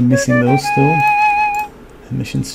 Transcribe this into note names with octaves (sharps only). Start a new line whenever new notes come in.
C#5
D5
G5
G#5